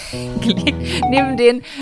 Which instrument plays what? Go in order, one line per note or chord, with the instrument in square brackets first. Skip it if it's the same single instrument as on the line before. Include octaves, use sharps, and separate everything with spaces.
[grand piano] B2
F#3
E2
B2
[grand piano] D3 [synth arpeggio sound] F#5
[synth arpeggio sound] G5